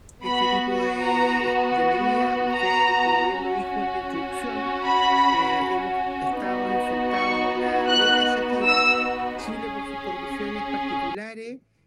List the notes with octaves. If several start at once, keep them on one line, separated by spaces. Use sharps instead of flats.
B3 F#4 B5
A#5
A#5
C#4 F#4
B5
B3 D#4 F#4
C#6
F#6
E6
C#4 G#4